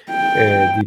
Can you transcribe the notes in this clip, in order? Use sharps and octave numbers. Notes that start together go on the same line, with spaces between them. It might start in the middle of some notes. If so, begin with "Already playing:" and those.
G5